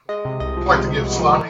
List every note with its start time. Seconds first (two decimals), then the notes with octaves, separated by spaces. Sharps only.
0.09 G#3 D#5
0.25 C3
0.40 C2 D#5
0.57 F3
0.72 G#3
0.87 C3
1.04 C2
1.19 F3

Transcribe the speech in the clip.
clean? Do you like to give sloppy